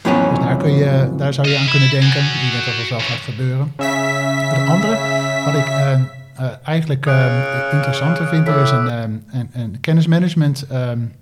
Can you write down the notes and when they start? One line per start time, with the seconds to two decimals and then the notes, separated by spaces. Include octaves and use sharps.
0.05 F2 A2 E3 F#3 B3 C#4
1.45 D#5 F5
1.68 E4
2.02 F#4 G#5
3.00 E3 C#4
3.79 C#3 E5 B6
7.07 C#3 D#6 F#6 D7
8.46 A2 D6 E6 B6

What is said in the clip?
Dus daar, kun je, daar zou je aan kunnen denken. Ik denk dat dat wel gaat gebeuren. Het andere, wat ik uh, uh, eigenlijk uh, interessanter vind, er is een, een, een kennismanagement